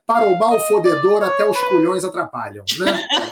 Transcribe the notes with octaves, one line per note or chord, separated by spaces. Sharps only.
F5
D#5
D5
C#5
B4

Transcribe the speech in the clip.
Para o mal fodedor, até os culhões atrapalham, né?